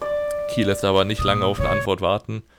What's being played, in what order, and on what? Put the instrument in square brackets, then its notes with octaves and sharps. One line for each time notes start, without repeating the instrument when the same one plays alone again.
[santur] D5
[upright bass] A#2 [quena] D#6
[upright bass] F#1 A2 [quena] C#5